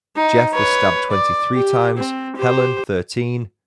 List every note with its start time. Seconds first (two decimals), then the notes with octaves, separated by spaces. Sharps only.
0.17 D#4
0.53 B4 C#5
1.11 D5
1.55 G4
1.98 C4
2.36 G4 C5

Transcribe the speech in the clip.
Jeff was stabbed 23 times, Helen 13,